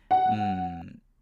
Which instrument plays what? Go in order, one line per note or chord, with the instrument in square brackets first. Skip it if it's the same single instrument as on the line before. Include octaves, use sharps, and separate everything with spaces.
[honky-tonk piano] F#5